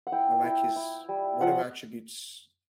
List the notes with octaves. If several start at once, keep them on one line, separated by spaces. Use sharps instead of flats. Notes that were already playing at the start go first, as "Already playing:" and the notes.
F#5
E4 G5
E4 G5
E4
G3
F3 F#5